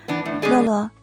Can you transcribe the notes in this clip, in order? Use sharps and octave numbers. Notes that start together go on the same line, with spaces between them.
E3 B3 D4
A2
G#3 C#4 G#4 D5